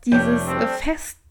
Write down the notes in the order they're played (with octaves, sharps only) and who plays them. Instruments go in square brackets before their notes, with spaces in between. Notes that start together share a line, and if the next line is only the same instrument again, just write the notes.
[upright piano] F1 C#5 G5 [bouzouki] G3 A3 D4
[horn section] C4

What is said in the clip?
dieses äh, Fest